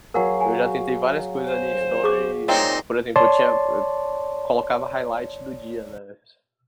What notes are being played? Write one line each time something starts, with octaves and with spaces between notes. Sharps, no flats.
F#3 G#4 A#4 F5 F#5
G#5
C5
G#4 C#6 D6
A#2 C4 D#4 C#5 F5
C#5 D5 A5 C6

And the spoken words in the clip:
Eu já tentei várias coisas ali em. Story, por exemplo, eu tinha eu colocava highlight do dia, né?